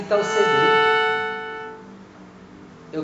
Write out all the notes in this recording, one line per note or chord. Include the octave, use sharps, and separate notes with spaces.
A4 F#5